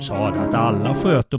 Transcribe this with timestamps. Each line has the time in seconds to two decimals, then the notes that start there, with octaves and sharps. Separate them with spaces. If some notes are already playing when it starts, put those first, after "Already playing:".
Already playing: C#3
0.09 F3 C#4
0.24 C#3 E4
0.34 D#4
0.38 G#3
0.53 C#3 E4
0.69 F3
0.84 C#3 G4
0.99 G#3